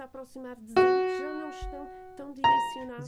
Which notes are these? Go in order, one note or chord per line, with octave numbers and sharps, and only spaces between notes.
F#4
A#5